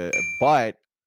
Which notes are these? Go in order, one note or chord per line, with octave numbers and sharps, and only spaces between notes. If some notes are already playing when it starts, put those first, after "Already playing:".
D7